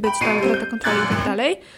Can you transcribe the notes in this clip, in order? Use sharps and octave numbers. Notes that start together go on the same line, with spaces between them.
G5 B5
A1 B2 C7 D#7
G3 C4
G6
F#2 A#2 F#6 G#6 A6
G#1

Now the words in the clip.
być ta utrata kontroli i tak dalej,